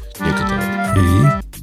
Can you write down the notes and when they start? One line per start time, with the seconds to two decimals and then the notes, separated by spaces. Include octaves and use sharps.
0.19 G3 D4
0.32 A#4
0.41 A4
0.49 G4
0.57 F4
0.77 F5
0.87 E5
0.96 G3 D5
1.24 E5